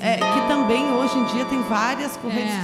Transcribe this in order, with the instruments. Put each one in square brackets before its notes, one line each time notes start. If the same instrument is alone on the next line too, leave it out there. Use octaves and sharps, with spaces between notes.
[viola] F#3 D6 [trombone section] G#3 E4 [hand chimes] C5 A5 [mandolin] D#5